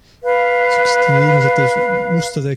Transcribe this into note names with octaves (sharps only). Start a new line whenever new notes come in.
B4 F5